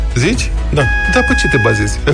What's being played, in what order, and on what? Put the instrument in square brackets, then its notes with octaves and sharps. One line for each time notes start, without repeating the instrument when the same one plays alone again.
[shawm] G#5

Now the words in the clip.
Zici? Da. Da, pe ce te bazezi?